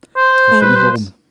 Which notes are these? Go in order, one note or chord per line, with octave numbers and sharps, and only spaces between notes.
C5
B4
C5